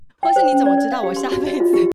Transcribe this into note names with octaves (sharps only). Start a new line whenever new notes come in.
G5
C5
C#4
D5
D5
F5
G4
C6
F#4
D#5
F4
G4